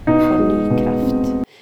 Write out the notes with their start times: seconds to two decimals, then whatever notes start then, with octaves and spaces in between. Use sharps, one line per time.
0.07 B2 D#4
0.39 G#3
0.70 B2
1.03 C4